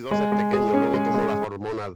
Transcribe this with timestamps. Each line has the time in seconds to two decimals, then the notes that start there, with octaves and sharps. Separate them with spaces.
0.11 G#3
0.32 G#3
0.53 G#4
0.74 C#4
0.94 G#3
1.14 G#3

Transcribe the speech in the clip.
2 es pequeño, luego tomó las hormonas